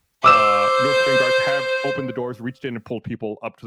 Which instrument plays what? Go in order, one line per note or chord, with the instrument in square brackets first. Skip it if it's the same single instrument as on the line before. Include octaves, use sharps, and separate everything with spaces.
[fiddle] C5 [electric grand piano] D6 E6 E7